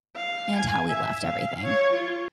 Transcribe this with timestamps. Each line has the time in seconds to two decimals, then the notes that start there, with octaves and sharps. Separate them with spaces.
0.16 F5
0.56 G#5
0.90 E5
1.25 F5
1.64 C#5
1.93 F4